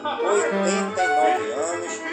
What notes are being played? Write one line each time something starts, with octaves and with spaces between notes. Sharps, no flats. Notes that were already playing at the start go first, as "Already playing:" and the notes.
A#4
G3
F#5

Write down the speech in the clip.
89 anos.